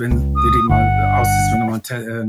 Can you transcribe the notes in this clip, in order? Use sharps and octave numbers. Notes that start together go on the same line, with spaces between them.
C#2
D#6
G1 G2 D3 F#5